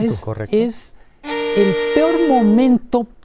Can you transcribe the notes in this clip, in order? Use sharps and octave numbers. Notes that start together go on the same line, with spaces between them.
D4 A#4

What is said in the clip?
es, es el peor momento